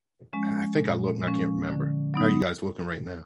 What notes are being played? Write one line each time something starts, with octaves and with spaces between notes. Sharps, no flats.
F3 G#3 C#4
A#2
F3 G#3 C#4
D3
F#3 B3 D#4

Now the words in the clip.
I think I looked and I can't remember. How are you guys looking right now?